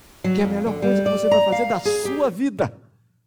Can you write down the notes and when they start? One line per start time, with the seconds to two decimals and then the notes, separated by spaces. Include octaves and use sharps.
0.24 F#3
0.44 F2
0.67 D3
0.82 G3
1.06 D5
1.31 A#5
1.52 F5
1.85 G#4
2.05 G4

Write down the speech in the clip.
que é a melhor coisa que você vai fazer da sua vida.